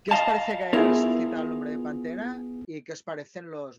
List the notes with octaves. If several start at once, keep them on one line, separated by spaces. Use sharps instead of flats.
D#5 F5 A5
B3 E4 F4 G#4 A#4